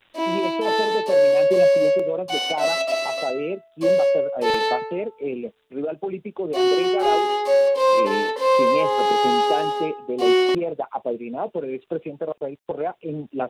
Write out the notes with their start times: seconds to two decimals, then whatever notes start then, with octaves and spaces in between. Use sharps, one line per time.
0.16 E4
0.63 A4
1.08 C#5
1.53 C#5
2.30 F#5
2.60 E5
2.90 E5
3.82 C#5
4.43 A4
6.55 F#4
7.01 G#4
7.46 C#5
7.78 C5
8.08 A4
8.39 C5
8.84 G#4
10.21 F#4